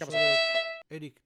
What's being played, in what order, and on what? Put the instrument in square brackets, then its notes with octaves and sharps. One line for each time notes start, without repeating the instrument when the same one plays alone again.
[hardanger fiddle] E5